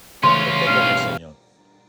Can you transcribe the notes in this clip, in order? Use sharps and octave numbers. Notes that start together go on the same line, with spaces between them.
C#3 E3 A3 C#4 F4 C6
A1 G2 B2 F5